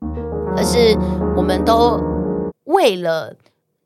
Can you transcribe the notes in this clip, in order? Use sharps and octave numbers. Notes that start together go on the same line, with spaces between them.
D#2
A#3
D#3 G#3
F#3
D#2 F3
D#2 F#3
D#2 G#3
D4
D#3 D#4
B3
D4
D#3 A#3
F3
D#2 F#3
G#3